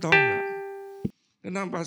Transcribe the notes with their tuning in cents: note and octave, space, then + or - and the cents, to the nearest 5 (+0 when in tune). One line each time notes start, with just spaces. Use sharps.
G4 +10 A5 +0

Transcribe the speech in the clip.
tahu nggak, kenapa